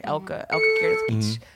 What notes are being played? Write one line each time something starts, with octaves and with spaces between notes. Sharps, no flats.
A4 C#7